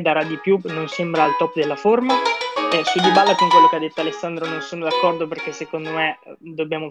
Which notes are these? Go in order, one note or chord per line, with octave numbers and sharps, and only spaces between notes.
A#3 E4 G#4
A#3 D#4 G#4 D#5
C#5
B3 D#4 G#4 B4
C#4 G#4
C#4 E4 G#4 B4
A#4
B4
A#3 D#4 G#4 C#5
D#5
F#5
F#5
B3 D#4 G#4 G#5
G#5
A#5
B5
B3 F#4 B5
A#3 E4 G#4
C#4 E4 G#4
B3 F#4 B4
C#4 F#4 A#4
B3 E4 G#4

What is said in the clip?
darà di più, non sembra al top della forma eh, su Dybala con quello che ha detto Alessandro non sono d'accordo perché secondo me eh, dobbiamo